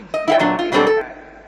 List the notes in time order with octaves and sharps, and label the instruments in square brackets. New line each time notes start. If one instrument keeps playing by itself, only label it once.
[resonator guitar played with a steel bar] D#5
E4 F5 G5
A#2 F#3 D4
F4
B2 F#3 G3 C4 D4 A4
A4